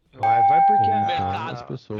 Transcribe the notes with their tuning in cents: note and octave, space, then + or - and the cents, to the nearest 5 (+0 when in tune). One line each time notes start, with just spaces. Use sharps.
G5 +15